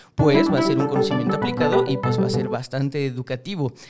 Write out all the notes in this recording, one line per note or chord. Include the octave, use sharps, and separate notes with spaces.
D3 D4
G3 E4
G3 D4
E4
G3
D3 A4
G3 A4
D3 D5
G3 A4
B2 B4
B2 A4
G3 B4
G3
B2 A4
G3
B2